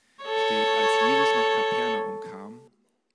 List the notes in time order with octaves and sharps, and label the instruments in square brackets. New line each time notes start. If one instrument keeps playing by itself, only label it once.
[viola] A4 C#5